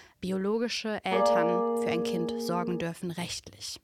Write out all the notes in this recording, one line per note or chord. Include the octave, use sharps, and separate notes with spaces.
A#3 G#4 D5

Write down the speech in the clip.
biologische Eltern für ein Kind sorgen dürfen, rechtlich?